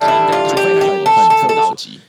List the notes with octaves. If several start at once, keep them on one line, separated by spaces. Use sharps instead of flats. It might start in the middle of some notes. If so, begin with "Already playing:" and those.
Already playing: A2 E3 G3 D4
E4
F4
G4
G4
A4
A4
A4